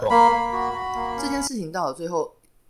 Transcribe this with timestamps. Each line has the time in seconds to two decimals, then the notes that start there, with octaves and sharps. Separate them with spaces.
0.10 A#3 B5
0.32 A#3
0.53 F#4
0.74 F#4
0.95 A#3
1.17 C#4